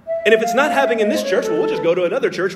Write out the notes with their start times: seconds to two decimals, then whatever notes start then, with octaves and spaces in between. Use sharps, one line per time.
0.08 E5
0.42 F5
0.76 E5
0.98 D#5
1.13 C5
1.21 C#5
1.43 A4
1.70 B4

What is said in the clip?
And if it's not happening in this church, well, we'll just go to another church